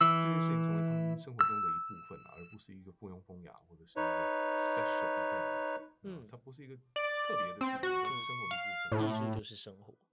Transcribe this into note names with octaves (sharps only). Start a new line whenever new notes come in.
E3 E6
E6
D#4 B4 C#5
D5
C4
F#4
C#6
F5
A2